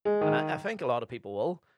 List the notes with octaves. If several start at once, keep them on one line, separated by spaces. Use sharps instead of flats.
G#3
D#3